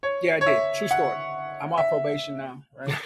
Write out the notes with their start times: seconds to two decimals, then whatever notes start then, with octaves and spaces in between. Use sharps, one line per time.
0.03 C#5
0.41 C#5
0.46 E5
0.91 F#5
1.77 E5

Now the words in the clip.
yeah, I did. True story. I'm off probation now, right?